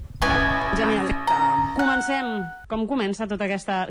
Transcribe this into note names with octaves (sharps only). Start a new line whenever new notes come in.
A1 E4 B4 G#5 C#6
A#5
F#5 F#6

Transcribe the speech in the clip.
Vale, genial. Perfecte. Comencem. Com comença tota aquesta...